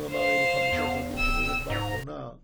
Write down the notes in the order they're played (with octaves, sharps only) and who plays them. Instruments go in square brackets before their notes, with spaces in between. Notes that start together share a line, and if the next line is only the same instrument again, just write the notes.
[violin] C5 F5
[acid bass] E2
[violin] G5 E6
[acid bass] G#2 [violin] A#5